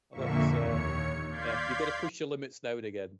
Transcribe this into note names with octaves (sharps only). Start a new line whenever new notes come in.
F2 A#2 D3 A#3 E5 C#6
D#2 C#5 C#7
D5 F5 C6 G6 G#6 B6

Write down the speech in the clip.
I thought it was, uh, yeah, you've got to push your limits now and again.